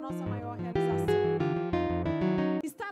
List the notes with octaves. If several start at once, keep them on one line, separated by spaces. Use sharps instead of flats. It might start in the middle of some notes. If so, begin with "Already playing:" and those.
Already playing: D#4
F3
G#2
G#2
F3
E3 F4 G4
G2
G2 F#4 G#4
E3
D3 F4 G4
F3
F2 D#4 F4
F2
D#3 D4 E4
F#3
C#4 D#4